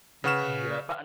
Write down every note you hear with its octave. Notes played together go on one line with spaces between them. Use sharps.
C#3 B4 F#5 C#6 F6 E7